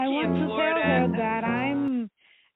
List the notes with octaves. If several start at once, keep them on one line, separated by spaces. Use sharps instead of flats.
F2 A3 C#4 E4 G#4
F2 E3 G3 A#3
B2 F#3 A#3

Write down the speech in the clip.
I want in to Florida. tell her that I'm